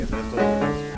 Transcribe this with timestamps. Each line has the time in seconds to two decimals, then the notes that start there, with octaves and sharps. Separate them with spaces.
0.12 A2
0.37 G#3 C#4 F#4
0.61 D3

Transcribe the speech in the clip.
ya sabes todos los movimientos, pues,